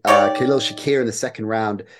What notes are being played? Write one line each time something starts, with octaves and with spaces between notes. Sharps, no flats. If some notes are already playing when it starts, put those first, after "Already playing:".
D#4 G4 C#5 D5